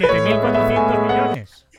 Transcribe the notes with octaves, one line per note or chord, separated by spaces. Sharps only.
B4
A2 C#5
G#3
E5
B3
A2 E5
A2 G#5
G#3
B3 F#5